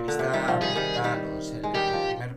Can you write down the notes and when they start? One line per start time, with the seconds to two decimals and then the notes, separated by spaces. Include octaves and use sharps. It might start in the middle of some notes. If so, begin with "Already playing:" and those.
Already playing: A#2
0.08 D3
0.19 C3
0.33 D#3 G3
0.48 F3
0.61 D#3 G3 G#4
0.75 D#3 G3
1.04 D#3 G3
1.63 G#3
1.74 D#3 G3 G4
1.93 F3